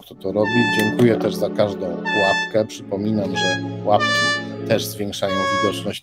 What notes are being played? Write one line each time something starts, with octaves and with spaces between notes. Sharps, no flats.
F3 G#3 D4 F#4 A4
A5
A5
A2 F3 A3 C#4 G#4
G#5
D5
A2 F3 A3 C#4 F4 C#5